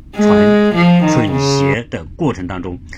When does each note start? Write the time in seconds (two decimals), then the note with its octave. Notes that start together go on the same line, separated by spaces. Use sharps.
0.16 G#3
0.75 F3
1.03 D#3
1.32 C#3